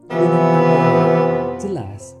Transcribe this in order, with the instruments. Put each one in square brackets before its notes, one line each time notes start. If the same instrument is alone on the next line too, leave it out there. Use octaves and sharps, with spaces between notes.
[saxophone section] C3 F3 B3 [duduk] E3